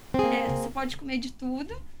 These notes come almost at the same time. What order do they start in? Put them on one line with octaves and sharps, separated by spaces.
C4 G#4 A#3